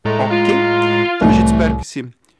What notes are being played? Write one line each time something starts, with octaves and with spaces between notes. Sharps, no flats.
A2 G#3 A3 A#5
F4
C2 A2 E3 A3